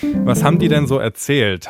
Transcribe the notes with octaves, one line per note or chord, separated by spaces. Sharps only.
D4
E2 G3 C4
D3 E3 A3
G3
E2 E3 A3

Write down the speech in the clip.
Was haben die denn so erzählt?